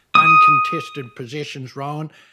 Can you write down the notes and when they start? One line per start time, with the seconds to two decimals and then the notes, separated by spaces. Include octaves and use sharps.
0.15 D#6